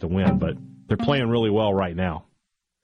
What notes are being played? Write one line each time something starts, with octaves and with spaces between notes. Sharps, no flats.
A#2 C#3 F#3 G3 C4
A#3